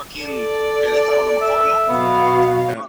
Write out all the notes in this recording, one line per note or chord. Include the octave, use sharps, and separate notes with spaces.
A4 D5
E5
B2 F#3 B3 F5